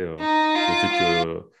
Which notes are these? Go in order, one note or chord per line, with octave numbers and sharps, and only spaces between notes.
D#4
F4
F4